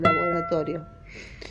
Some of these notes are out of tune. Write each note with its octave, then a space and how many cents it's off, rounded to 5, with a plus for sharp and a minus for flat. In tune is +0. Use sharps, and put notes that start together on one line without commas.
E5 +45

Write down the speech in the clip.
laboratorio.